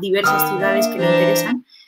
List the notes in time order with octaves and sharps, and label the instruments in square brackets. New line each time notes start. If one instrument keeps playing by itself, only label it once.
[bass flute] D#3 [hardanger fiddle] B3 [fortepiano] G5 D#6 F6
[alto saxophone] A#3 [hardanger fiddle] D4 [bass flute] E5
[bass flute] E3 [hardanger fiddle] D4 A#5 [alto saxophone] C5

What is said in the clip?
diversas ciudades que le interesan